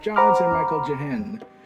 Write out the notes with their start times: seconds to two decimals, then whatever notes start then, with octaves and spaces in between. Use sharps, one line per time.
0.16 C5 F#5 A#5 B5 D6 F6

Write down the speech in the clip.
Johns and Michael Gehlen,